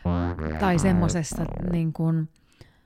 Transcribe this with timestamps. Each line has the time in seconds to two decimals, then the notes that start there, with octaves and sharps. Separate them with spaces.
0.05 F2
0.38 D#2
0.74 G1
1.31 D1